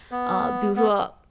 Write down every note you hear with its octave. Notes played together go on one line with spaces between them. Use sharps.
B3
B3